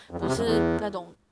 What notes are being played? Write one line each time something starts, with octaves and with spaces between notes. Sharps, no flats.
F2
E2
C3
F#2
E2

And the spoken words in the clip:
不是那种